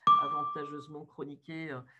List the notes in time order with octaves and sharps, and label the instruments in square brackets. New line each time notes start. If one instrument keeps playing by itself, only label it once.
[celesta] D6